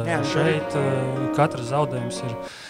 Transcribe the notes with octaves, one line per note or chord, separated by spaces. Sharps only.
C#4
G#2 D#4
G#2 F#4
G#2 C#4
G#2 A#3
F#3 G#3
D#3 A#3
D#3
G#2 D#4
A#2
A#2
A#2
F#3
F#3 C#4
F#3
A#3
F#3